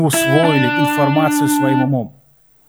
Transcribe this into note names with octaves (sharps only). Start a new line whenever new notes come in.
E4
D4